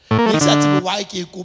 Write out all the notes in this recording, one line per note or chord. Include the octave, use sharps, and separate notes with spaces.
A2
A#3
A3
D#3
D3